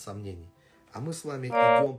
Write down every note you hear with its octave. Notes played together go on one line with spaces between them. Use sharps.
A#3 C#5 D5